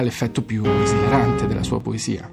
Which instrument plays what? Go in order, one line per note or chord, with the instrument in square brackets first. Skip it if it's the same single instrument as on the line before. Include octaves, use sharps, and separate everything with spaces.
[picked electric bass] F1 B1 C3 [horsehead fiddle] G#4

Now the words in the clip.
l'effetto più esilarante della sua poesia.